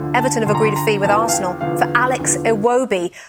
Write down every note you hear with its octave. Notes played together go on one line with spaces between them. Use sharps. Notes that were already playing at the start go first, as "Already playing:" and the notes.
Already playing: D2 D3 F3
A5
D2 D3 F3 C6
A#5
C6
A#5
E2 D3 F3 A5
F5
G5
E2 D3 F3 F5
E2 D3 F3